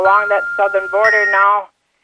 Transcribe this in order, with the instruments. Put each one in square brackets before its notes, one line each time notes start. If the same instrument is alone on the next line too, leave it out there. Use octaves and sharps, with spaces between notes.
[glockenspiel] F6
A#6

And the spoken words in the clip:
along that southern border now